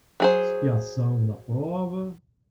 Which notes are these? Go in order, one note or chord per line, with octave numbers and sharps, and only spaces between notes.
F#3 G#4 C5